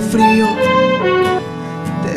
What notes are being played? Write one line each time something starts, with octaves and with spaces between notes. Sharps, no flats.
A5
C5
F#4